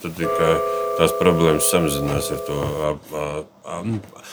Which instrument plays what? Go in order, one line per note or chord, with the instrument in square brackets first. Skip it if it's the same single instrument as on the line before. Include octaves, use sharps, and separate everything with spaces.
[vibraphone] G#4 B4 C5 E5 D6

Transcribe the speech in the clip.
tad tās problēmas samazinās ar to, ap- ap- ap-